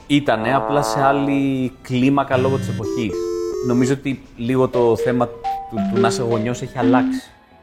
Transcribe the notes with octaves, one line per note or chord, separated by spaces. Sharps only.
A2
G#2 B2 F#3
E4 G4
F4 A4
F#4 G#4
D5
A#4
G5
G3
G4
D#5
C4